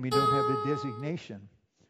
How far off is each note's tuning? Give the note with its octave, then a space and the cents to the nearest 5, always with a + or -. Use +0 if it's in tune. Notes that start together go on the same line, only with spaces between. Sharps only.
G#4 +25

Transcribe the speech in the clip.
we don't have a designation.